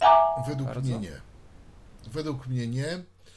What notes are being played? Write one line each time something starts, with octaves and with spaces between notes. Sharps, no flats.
E5 F#5 G#5 A#5 D6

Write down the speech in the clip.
Według Bardzo? mnie nie. Według mnie nie.